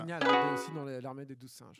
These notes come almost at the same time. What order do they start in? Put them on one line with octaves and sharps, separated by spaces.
C#4 B4 G#4 F#4